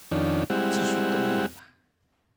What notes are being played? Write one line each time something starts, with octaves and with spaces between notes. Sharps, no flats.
F2 D#3 C#4 D4
G3 G#3 C4 E4 F#5